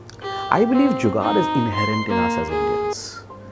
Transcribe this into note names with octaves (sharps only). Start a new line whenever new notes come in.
G4
C4
D#4
C6
A#3
G#4